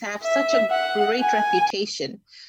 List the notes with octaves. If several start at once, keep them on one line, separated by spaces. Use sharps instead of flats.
E5
F#5
G#5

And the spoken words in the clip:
have such a great reputation,